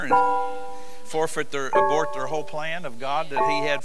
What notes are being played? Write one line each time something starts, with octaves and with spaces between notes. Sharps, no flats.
D4 B4 G5 B5
G4 D5 A5
G4 E5 A5